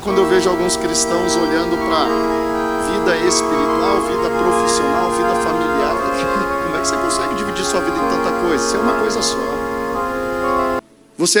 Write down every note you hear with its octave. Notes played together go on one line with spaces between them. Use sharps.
A#3 E4 G4 C#6
E6
G6
F6
G6
G6
F6
F6
C#6
C6
A#3 E4 G#4 A#5
G#5
G#5
G5
G5
F6
E6
C#6
C#6
C6
C#6
A#3 F4 G#4 C6
C6
A#5
G#5
G#5
A#5
G#5
G#5
G5
F5
G5
F5
F5
E5
C#5
C#4 F4 G#4 C5
C#5
E5
G5
G#5
G5
A#3 C#4 F4 G#4
E5
F5
C4 F4 G#4
C#5
E5